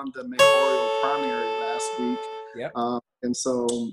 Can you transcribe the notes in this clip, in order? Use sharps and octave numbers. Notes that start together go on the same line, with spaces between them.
A4 C#5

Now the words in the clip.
Won the mayoral primary last week. Yeah. Uh, and so,